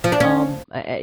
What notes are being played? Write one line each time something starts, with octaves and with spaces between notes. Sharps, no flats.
F3
D4
C#4